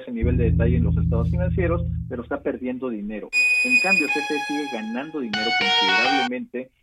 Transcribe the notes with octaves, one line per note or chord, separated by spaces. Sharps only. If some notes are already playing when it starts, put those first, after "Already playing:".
A#1 E2 E3 C#4
D#7
G#5
F#5
A#4
F#4
G5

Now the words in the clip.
ese nivel de detalle en los estados financieros, pero está perdiendo dinero. En cambio, CFE sigue ganando dinero considerablemente